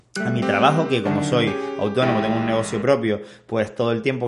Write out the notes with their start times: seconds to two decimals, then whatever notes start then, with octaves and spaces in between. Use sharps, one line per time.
0.16 G3 A3 F#6
0.42 C4 G4
1.05 F#2 D3 D#3 D4
1.47 C#4 G4 G#4
2.02 A1 G#3 E4 G4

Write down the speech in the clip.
a mi trabajo, que como soy autónomo, tengo un negocio propio, pues todo el tiempo